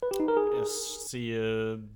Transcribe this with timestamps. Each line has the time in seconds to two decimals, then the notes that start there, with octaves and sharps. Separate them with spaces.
0.03 B4
0.11 G4
0.20 D#4
0.28 A#4
0.37 G#4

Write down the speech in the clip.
Jag ser ju